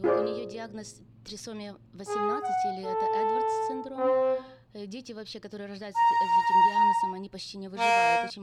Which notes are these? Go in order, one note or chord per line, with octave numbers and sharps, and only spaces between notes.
F4 G#4 C5 D5
G#4
F#5
A4
C4
A#5
A#3